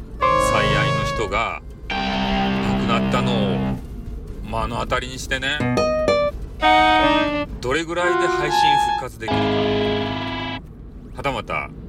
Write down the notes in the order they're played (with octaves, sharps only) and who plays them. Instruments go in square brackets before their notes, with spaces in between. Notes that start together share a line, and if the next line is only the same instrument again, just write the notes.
[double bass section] G#2 C3 D#3 [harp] C5 D6 [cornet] C#5
[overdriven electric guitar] C2 G5
[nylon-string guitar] B2
D#5
D5
[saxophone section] D#4 [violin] F#5
[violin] D4
[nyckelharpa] F4 F#4
G#5 A5
[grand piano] G#1 G#5 [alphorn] G#3 [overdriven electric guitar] E4 F4